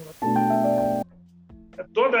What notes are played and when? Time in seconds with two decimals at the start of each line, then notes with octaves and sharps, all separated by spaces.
0.22 B2 A3 D4 A5
0.36 G5
0.50 E5
0.64 D5
0.78 G5